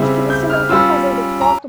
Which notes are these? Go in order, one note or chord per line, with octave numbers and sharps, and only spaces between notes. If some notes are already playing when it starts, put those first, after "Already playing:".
Already playing: C#3 G3 C4 E4
G6
F6
G3 C#4 F4 E6
A#5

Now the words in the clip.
de que você não está fazendo foto